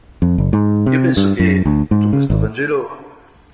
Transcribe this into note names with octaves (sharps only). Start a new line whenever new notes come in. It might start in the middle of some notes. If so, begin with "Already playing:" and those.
F2
F#1
G#2
C3
G2
F#2
D2
G#2
C#3
G#1